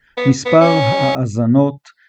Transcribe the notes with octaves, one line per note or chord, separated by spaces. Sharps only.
B3
B3
C#4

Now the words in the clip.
מספר האזנות